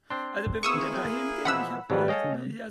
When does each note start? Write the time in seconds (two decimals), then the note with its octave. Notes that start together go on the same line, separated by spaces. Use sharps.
0.10 C4 D4 C6
0.63 A#3 E4 G#4 C#6 D#6 E6
1.45 B2 E3 F3 F#5 B5 E6
1.90 G#1 F2 G#2 F#3 G3 B4
2.08 A4 C#5 D#5 F5 G5 G#5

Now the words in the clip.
also bevor wir da hingehen, ich habe äh, ja. ja.